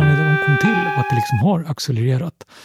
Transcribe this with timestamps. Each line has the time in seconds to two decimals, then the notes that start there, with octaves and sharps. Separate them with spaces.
0.02 G4
0.65 G#5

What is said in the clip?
anledning att de kom till och att det liksom har accelererat